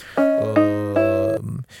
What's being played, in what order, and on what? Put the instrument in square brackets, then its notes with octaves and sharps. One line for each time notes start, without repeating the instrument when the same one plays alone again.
[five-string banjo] C#4 [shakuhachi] D#5
[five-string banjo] D#4
[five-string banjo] E4 [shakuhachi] C#5